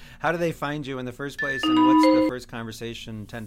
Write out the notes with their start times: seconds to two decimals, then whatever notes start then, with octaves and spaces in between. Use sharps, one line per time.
1.39 A6
1.63 D#4
1.77 B5
2.03 C5